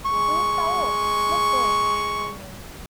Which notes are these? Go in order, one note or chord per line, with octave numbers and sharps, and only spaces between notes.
G#3 C#6